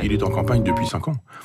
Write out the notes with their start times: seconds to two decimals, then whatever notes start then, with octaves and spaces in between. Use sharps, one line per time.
0.03 G2
0.09 A2 G4
0.24 C#5
0.39 D4
0.53 A#2 C#5
0.68 A#5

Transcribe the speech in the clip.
Il est en campagne depuis cinq ans.